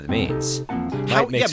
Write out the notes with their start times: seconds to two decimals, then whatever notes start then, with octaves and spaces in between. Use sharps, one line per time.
0.09 C2 F2 B2 C4
0.28 C3 D#4 G4 A4
0.69 E2 F3 A#3 C4 F#5 A5
0.92 C3 G3 D4 G#4 G#5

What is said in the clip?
the means. Might How- makes